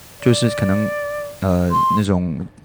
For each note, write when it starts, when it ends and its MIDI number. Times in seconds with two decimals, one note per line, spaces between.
0.22 1.37 74
1.71 1.96 84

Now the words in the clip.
就是可能呃那种